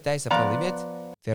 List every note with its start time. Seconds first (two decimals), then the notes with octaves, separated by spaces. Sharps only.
0.31 F3 B3 D5 A#5